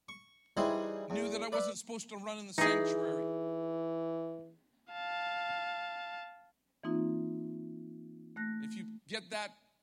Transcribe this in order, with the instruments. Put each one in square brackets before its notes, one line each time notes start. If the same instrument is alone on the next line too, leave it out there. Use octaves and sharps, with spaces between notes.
[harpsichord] C#6
E3 G3 D#4 E4 G#4 C5
E2
B4 D5 E5
[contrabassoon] E3 [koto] D#4 G#4
[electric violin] F5 A5
[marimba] E3 A#3 C4 D#4 F4
A3 F#6 A#6